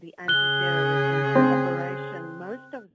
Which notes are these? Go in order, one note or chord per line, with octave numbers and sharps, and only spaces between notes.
C#3 G#4 F#6 G7
C4